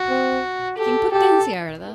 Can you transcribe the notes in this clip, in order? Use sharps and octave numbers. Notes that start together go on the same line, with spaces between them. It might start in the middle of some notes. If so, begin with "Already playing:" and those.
Already playing: F#4
C4
G4 A4
G4 A4